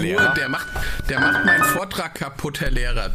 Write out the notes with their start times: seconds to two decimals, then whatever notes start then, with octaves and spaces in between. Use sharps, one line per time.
0.18 F#6
1.17 G6
1.22 F#6
1.35 G6
1.48 A6
1.61 D#6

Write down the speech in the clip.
Lehrer. Der macht, der macht meinen Vortrag kaputt, Herr Lehrer.